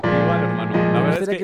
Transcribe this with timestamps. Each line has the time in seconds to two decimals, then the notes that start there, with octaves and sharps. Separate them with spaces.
0.03 A#2 F3 G#3 D5
0.74 A#2 F3 G#3 D#5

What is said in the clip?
Igual, hermano. La Me verdad es gustaría que...